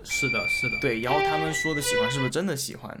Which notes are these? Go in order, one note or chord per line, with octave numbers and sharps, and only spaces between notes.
D7
G4
B6
B4